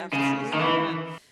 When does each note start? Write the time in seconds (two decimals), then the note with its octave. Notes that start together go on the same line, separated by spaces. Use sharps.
0.13 C#3
0.54 D#3
0.60 E3